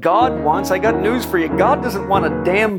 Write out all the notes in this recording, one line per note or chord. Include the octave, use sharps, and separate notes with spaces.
E4
D#2 D#3 A#3 D#4
D#4
C#4
D#2 D#3 A#3 E4
F#4
E4
D#2 C#3 F#3 A#3 E4
F#4
A#4
A#4
D#2 C#3 F#3 A#3 G#4
B4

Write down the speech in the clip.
God wants, I got news for you. God doesn't want a damn